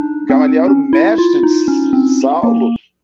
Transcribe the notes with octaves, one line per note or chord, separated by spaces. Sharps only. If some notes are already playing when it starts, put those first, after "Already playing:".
Already playing: D4 D#4
C4
C#4
E4
F4
D#4
C#4
C4
A#3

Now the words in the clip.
Gamaliel era o mestre de Saulo.